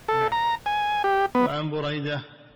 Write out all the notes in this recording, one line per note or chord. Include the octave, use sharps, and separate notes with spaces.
A4
A#5
G#5
G4
B3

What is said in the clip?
نعم. وعن بريدة